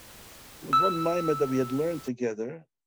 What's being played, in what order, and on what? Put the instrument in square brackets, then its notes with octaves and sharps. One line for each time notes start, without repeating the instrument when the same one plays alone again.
[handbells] E6